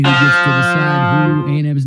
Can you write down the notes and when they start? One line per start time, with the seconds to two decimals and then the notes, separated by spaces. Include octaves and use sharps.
0.06 F3